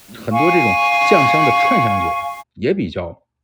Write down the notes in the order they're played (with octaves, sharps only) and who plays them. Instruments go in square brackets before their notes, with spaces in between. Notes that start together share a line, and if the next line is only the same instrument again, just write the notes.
[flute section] F5 G#5 C#6